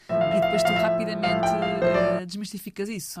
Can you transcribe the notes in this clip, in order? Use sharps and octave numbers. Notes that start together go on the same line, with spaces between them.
A2 F3 E5
F5
E5
F5
E5
A2 F3 F5
E5
A2 F3 F5
G5
F5
A2 F3 C5
D5